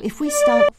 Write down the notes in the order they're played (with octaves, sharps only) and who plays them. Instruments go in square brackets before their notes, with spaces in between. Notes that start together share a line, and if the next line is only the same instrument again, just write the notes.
[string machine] D5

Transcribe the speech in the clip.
if we start